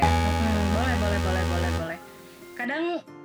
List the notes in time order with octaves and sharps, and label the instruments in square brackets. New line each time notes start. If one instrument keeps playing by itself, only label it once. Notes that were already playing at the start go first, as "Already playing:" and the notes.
[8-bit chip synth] E2 [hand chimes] G#5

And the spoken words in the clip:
Mm-mm, boleh, boleh, boleh, boleh, boleh. Kadang